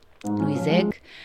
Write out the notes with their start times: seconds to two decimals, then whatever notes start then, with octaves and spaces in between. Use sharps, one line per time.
0.24 G#2
0.40 C#4
0.55 F3
0.69 G#3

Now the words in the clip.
no ISEG,